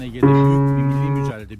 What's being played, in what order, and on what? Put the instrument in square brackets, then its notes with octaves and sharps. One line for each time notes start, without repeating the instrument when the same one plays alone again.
[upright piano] C#3